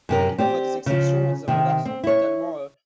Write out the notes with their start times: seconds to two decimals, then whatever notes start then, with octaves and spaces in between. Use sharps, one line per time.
0.09 F#2 C3 A#4
0.38 C4 G4 D5
0.86 C#3 F3
1.48 C3 D#3
1.85 C4
2.04 E4 C#5